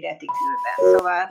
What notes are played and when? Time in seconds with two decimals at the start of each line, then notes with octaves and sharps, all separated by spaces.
0.29 B5
0.78 F#4 A#4 C#5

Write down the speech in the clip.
retikülben. Szóval,